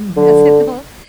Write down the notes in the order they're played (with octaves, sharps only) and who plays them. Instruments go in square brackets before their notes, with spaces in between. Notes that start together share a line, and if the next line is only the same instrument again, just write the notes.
[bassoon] D3